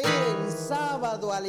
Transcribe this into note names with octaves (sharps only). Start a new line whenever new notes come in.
D#3 E3 D#4 G#4 B4 C#5